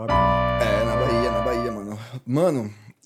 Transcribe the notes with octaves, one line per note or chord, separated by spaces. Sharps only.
B1 D5 B5